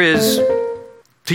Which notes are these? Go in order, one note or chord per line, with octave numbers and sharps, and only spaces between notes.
A3
C4
C5
A#4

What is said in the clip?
is to